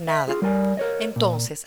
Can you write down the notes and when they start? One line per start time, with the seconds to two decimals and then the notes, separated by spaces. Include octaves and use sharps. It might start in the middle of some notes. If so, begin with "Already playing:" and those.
0.07 E5
0.28 F4 G#4
0.42 G3 A#4 D5 G#5
0.77 A#4 C#5 D#5
1.16 A#2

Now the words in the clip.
nada. Entonces,